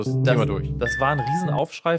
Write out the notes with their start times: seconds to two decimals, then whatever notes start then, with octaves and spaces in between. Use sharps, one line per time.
0.06 C3
0.24 D3
0.45 C2
0.86 A6
1.19 G#5
1.45 D3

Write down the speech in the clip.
ist das, Thema durch. Das war ein Riesenaufschrei